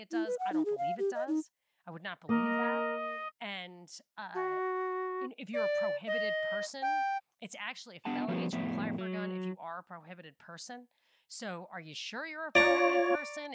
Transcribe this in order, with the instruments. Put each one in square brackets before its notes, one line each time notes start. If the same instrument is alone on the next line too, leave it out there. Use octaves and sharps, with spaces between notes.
[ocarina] E4
B4
F#5
D#4
G#4
F5
G4
D#5
D#4
[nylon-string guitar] A#3 [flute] A#4 [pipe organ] D#5
[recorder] F#4
D5
D#5
G5
[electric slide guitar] B3 D4 F#5 A5
F3 G3 B3 C#4 F#4
F2 A2 B3 E5
F#3
[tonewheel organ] F4 C#5 [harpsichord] D5 A#5 C#6